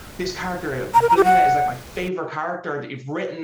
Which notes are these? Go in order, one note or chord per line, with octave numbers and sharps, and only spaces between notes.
A#5
A#4
A#5
G4
F#5